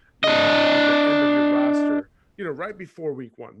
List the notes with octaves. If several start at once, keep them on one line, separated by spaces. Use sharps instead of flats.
D4 D#5